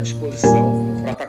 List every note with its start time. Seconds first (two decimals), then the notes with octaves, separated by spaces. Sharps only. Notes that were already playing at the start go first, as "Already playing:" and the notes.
Already playing: A#2 A#3
0.43 A#2 G3 A#3 G#5